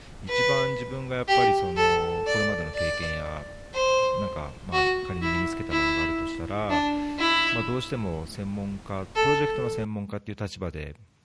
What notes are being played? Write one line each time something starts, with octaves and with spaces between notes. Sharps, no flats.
B4
G4
A4
D5
D5
C5
F#4
E4
E4
D4
E4
A4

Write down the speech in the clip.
一番自分がやっぱりそのこれまでの経験やなんかまあ仮に身につけたものがあるとしたら、まあ、どうしても専門家プロジェクトの専門家という立場で